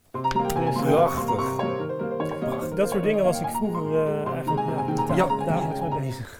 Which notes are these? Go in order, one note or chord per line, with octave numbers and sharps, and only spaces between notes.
C3 C6
A#5
G3 A#3 A#5
G5
C3 G#5
G#5
G3 A#3 C6
G5
C3 F5
C#6
G3 A#3 C6
A#5
C3 C#6
G3 A#3 C#5
C5
D#3 A#4
C5
G3 A#3 A#4
C5
D#3 C#5
C#5
G3 A#3 D#5
C#5
D#3 C5
A#4
A#3 C5
C#5
D#3 D#5
D#5
A#3 F5
G5
A#2 G#5
A#5
G#3
C6
A#2
G#3
C3 C6
D#3 G#3 A#5
G#5
C3
G#5
D#3 G#3 G5
A#5
C#3 C6
A#5
G#3 A#5
G#5
C#3 G5
G#5
G#3 G5
G#5
C3 A#5